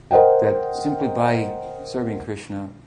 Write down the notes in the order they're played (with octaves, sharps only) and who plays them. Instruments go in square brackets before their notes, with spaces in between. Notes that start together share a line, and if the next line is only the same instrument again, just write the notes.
[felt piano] A#4 C5 D#5 F#5 G5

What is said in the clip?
that simply by serving Krishna,